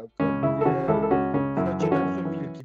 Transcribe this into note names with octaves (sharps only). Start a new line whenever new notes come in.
C#2 C#4
C#3 E4
A4
E3 C#4 F#4
C#2 E4 A4
A4
C#2 C#4 F#4
C#3 C#4
F#2 E4
E3 A4
C#4 F#4
F#2
E3